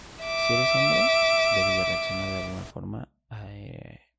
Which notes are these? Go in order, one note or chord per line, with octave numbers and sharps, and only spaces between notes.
E5 D6